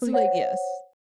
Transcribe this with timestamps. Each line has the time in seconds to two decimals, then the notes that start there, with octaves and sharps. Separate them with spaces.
0.12 C5 C#5 F#5